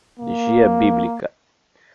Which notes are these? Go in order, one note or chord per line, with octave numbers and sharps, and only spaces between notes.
A#3